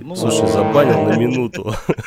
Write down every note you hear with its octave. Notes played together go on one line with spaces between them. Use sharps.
A2 D#3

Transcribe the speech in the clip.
Ну Слушай, забанил на минуту,